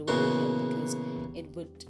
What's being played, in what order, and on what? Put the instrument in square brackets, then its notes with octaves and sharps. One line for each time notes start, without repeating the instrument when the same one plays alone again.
[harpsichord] E2 A#2 C#3 F#4 C6